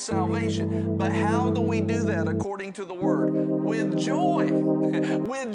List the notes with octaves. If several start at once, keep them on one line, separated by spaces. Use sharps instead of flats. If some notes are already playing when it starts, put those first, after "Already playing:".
G2 E3 A3
D#3 G3 C4 D#4